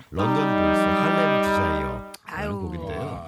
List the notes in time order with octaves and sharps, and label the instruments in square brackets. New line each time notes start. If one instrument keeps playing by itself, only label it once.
[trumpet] G3 [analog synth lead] D#4